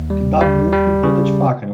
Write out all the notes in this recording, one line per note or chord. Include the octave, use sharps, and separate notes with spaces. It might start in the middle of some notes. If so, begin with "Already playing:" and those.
Already playing: D#2
G3
G3
G3
C#3